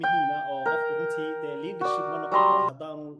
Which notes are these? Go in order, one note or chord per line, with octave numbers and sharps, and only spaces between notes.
G5
A#4 A#5
F#4 D5
F#3 G3 A#5 C6